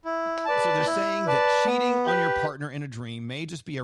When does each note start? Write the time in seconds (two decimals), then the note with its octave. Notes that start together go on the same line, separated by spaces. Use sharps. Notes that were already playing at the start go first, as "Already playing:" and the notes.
0.05 E4
0.45 B4 D5 A5
0.86 E4
1.26 B4 D5 A5
1.66 B3
2.06 G4 B4